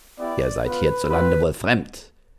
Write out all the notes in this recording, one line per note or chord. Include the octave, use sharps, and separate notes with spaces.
B3 E4 G4 D5
B3 F4 B4
C4 F4 B4